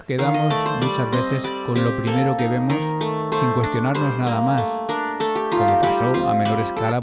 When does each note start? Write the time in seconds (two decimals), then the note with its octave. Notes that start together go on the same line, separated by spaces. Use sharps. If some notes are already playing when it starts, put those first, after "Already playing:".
0.18 D#3 F5
0.34 D#5
0.50 A3 D5
0.66 C5
0.82 G3 D5
1.12 C4 D#5
1.44 G3 D5
1.75 C4 G4
2.07 A#3 A4
2.39 D#4
2.69 D#3 A#4
3.01 A3
3.32 A3 C5
3.63 D4
3.95 G3 C5
4.26 A#3
4.58 A3
4.89 D4 A#4
5.20 A3 A4
5.35 G4
5.52 D#4 F4
5.68 G4
5.83 G3 G4
6.14 C4 F4
6.45 G3 G4
6.76 A4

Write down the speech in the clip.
quedamos muchas veces con lo primero que vemos sin cuestionarnos nada más, como pasó a menor escala,